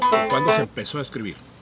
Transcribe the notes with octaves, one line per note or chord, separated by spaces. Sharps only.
B3
A3 C4
B3
A3 C4